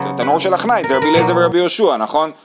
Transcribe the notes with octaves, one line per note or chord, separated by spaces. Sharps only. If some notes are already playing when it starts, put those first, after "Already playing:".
Already playing: C#3 F#3 B3 C5
B4
A#4
B4
A#4
B2 F#3 A#3